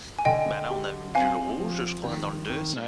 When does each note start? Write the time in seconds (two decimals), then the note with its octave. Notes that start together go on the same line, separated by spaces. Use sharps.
0.19 G#5
0.25 D3 D#5 G5
0.70 G4
1.15 C4 F5 G#5
1.60 F3
2.04 D#3
2.49 D#3